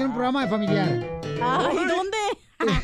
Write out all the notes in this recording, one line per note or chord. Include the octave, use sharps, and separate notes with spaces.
E5
D#3
F4
E3
D3
E3
G#5